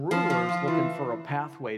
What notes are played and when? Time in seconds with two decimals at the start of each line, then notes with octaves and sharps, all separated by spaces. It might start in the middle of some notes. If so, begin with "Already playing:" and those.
0.11 F3
0.30 F3
0.49 F4
0.68 E3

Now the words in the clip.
rulers looking for a pathway